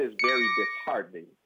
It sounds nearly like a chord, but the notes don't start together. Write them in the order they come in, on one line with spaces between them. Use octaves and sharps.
C#7 D6 A#6